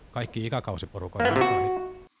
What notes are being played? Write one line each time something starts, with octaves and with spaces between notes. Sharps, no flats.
A#3
B3
E3
C3
F#4